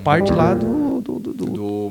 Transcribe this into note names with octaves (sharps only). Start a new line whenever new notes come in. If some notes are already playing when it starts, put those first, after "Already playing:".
G#2
G3
E2
A#2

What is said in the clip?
parte lá do do, do, do, do.